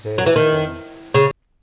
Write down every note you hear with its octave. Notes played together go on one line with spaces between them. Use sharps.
F#3
E3
D#3
C#3